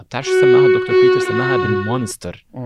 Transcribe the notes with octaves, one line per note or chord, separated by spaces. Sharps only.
F#4
F#4
F#4